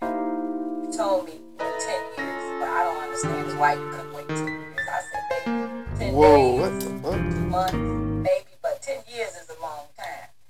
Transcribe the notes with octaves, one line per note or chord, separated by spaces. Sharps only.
A#3 D#4 E4 G4 C5 F5
E4 A4 B4 D#5 A#5
C#4 F4 A4 A#6
D3 G4
D#3
B6
A6
G#5
C5
A#3
D1 G1
C3 G3
E1 G2 E3 F3
G#1 D#3 A#3 C#4